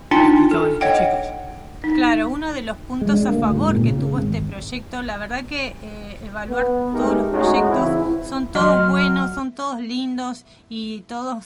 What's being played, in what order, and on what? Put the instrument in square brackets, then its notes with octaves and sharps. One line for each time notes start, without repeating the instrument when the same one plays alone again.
[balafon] D4 D#4 F4 G5 G#5 C6
A4
C#5 D#5 F#5 G5
D#4
[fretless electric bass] G#3
D4
A#3
D2
G#2
A#2
C#3
C#3
G#1
[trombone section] B3
G#3 A3 B3 D#4 G4 A#4
A2 G#3 C#4 D#4 F#4
C#3 E3 C4 E4
[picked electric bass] F#3 [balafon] D#5 C6 [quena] F6